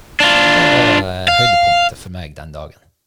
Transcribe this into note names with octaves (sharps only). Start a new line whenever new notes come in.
D4 F4
F5